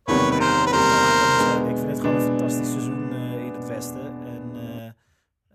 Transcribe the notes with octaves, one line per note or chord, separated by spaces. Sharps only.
F#1 E2 C3 D#3 G3 B4 C#5
B4
A#4 C5
B4
F#1 E2 C3 D#3 G3 A#4 C5
B2 G#3 B3 D4
B2 G#3 B3 D4